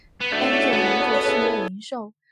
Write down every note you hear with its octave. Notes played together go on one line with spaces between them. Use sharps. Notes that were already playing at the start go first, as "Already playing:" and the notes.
B3
A3 D4 F#4
C#4 E4
D4 F#4
E4 G#4
B3 F#4 A4
G#4 B4
A4 C#5
A4 C#5
E4 G#4
E4 G#4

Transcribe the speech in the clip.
单就能够契约灵兽，